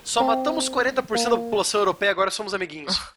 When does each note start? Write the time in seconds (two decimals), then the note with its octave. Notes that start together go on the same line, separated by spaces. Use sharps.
0.20 C4
1.14 A#3
1.53 A5